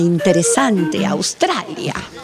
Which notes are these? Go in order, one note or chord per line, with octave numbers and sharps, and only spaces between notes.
D5
A#4
E5
D#4
G3